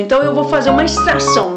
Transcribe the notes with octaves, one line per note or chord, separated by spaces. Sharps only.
C#3
C#2 F5
D#6
C#3
C#6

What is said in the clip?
Então eu vou fazer uma extração.